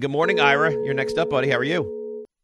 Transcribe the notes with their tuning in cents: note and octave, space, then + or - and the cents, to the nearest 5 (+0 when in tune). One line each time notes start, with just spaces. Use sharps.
A#3 +0 G#4 +45 B4 +0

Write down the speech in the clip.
Good morning, Ira. You're next up, buddy. How are you?